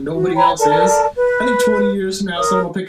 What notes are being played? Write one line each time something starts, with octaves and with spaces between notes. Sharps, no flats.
F#4
C#5 G5 A#5 B5
A4 A#4 D5 A5
B4
A#4 C#5 D#6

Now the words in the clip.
nobody else is. I think 20 years from now, someone will pick